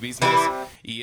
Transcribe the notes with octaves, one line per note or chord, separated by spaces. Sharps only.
C3 E3 G3 E4